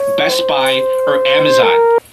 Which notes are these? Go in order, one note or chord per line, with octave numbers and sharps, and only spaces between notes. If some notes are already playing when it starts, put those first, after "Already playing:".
Already playing: C#5
C5
A#4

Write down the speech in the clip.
Best Buy, or Amazon.